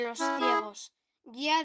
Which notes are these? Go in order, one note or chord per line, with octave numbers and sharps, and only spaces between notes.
C#4 E4
E4 G#4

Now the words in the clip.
los ciegos, guía